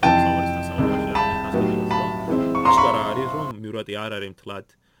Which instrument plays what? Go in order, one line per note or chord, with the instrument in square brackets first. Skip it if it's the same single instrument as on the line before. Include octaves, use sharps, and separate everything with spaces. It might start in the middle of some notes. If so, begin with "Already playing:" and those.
[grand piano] F2 C3 E3 [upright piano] G5 A5
[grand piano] C2 C3 D#3 G#3
[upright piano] A5 B5
[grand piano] A2 F#3 B3 D#4 G4
[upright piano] A5 B5
[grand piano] E3 G#3 C4 E4
[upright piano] C#6
A#5 C6
B5 C#6